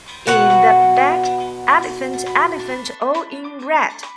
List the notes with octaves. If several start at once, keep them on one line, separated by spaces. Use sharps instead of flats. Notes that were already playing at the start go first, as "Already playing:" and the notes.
B2 F#4 F#5